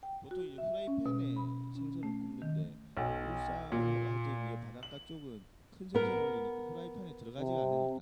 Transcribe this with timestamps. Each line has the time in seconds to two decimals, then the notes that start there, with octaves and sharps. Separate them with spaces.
0.03 G5
0.31 F#4
0.58 E5
0.87 C#4
1.06 B2
1.36 B5
1.75 C#4
2.03 A3
2.42 D#3
2.97 B1
3.72 A#2
4.83 F#7
5.94 B3 A#4
7.39 C3